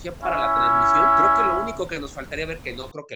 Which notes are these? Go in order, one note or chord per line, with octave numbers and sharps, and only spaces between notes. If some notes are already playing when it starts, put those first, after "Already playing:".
C#4 E4 E5